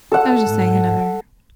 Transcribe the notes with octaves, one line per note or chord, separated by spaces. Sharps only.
A4 F#5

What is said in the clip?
I was just saying another